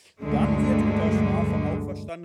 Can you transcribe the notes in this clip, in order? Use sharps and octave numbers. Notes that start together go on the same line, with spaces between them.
D2 G2 A#2 D3 F#3 G#3